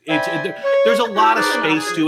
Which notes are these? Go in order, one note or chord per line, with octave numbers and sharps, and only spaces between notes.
C5 D5 E5 G5 G#5 B5
C#5
E4 F#4 G4
D#4 G#4 B4 C5 D5
G#4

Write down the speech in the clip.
It's it, there's a lot of space to